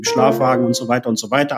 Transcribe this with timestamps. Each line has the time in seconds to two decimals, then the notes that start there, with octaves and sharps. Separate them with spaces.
0.06 A#4
0.18 A3
0.29 F4
0.40 C5